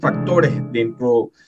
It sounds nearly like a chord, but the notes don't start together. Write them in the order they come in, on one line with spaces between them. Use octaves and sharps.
D4 G#3 A3 E3 C3